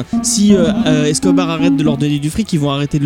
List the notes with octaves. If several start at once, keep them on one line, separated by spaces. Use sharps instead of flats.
A#3
G#3
A#3
G#3
A#3
C4
C#4
C#4
A#3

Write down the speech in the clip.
Enfin, si euh, euh, Escobar arrête de leur donner du fric, ils vont arrêter de